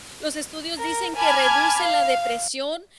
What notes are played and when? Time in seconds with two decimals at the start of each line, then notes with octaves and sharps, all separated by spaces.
0.78 A#4
1.16 G#5 A5 B5 D6 F6 G#6
1.83 F5